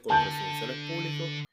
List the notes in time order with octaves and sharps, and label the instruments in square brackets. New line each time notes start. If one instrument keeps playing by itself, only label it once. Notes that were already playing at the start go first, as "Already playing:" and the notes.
[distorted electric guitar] D3 [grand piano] A5 G6